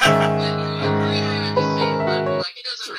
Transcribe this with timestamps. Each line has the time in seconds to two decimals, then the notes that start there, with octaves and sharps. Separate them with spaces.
0.05 G#2 D#3 G#3 C#4 E5 E6
0.81 G#2 D#3 G#3 C#4
1.56 G#2 D#3 G#3 C#4 B4 B5
1.81 A#4 A#5
2.00 E5
2.07 F#4 F#5
2.26 C#5